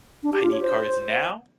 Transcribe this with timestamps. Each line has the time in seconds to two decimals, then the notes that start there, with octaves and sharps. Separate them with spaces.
0.23 D4
0.33 G4
0.42 F4
0.52 C#5
0.61 C5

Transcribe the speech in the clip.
I need cards now